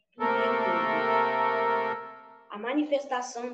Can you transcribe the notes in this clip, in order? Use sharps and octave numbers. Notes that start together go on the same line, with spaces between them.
C3 A3 A#3 A4 A#4